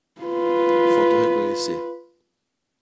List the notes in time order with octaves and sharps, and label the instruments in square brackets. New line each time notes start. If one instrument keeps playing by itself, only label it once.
[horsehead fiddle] F4 B4